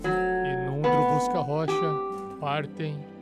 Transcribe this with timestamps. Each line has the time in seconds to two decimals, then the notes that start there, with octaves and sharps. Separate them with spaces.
0.04 F#3
0.84 B3
1.68 G4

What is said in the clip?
e Nundro Busca Rocha partem